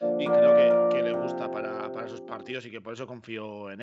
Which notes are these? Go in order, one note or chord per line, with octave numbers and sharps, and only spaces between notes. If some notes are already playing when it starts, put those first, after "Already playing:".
Already playing: D3 F3 A#3
D3 F3 A#3 D5
A#4
C3